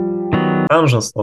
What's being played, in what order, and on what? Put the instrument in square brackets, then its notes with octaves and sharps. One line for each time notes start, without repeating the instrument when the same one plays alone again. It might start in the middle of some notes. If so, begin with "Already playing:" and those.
Already playing: [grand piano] F3 G3
[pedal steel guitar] D#3 F#3 B3